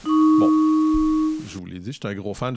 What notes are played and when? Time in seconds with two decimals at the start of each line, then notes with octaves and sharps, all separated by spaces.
0.06 D#4 C#6